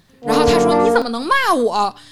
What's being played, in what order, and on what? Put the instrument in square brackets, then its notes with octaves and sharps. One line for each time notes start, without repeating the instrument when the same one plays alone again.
[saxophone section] D3 [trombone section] A#3
[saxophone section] F#2
D4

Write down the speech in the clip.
然后他说：“你怎么能骂我？”